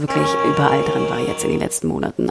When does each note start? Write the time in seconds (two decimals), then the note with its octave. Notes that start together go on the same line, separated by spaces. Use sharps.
0.08 D#3 C#4
0.24 F#3
0.39 D#3
0.54 D#3
0.68 D#3 C#4
0.83 F#3
0.98 D#3
1.13 F#3
1.28 D#3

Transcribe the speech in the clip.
wirklich überall drin war jetzt in den letzten Monaten.